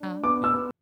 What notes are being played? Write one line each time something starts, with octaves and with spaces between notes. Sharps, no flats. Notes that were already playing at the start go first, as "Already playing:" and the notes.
Already playing: D4
B3 D6
E6
B3